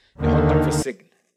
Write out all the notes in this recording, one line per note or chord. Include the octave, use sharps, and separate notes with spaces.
D#2 D3 D#3 A#3